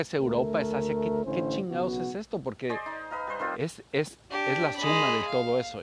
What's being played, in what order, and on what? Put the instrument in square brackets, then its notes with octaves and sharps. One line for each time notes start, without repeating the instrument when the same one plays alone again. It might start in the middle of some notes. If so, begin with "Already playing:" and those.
[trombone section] D2 A3 A#4
A1 D3 A3 C#4 E4 C5
B1 C#3 B3 F#4
[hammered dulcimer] G#4 C5 D5 D#5
D#4
B4 D#5 F5 A#5
G3 B4 C5
D#3 C4 F4 G4
[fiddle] D4 G4
G#3 B5
F5